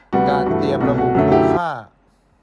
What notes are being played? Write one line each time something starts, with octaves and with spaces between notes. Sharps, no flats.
D2 C3 G3 B3 F#4
G2 E3 A3 F#4
C2 B2 A3 F#4
F#4
F#2 D3 F#3 A3 F#4
E4 G4